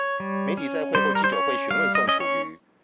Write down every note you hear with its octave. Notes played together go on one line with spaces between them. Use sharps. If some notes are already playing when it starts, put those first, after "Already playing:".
Already playing: C#5
G3
C#4
G3 C5
A#4
C5
C#4 C#5
G3 F5
D#5
C#4 D#5
C#5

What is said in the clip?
媒体在会后记者会询问宋楚瑜，